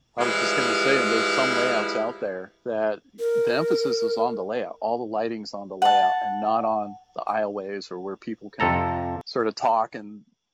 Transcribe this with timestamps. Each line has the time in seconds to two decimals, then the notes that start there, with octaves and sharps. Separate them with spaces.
0.19 E3 F3 G3 G#3 E4
3.20 A#4
5.82 F#5 A5
8.60 F2 C3 A4 A#5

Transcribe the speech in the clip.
I was just going to say, and there's some layouts out there that the emphasis is on the layout. All the lighting's on the layout and not on the aisleways or where people can sort of talk and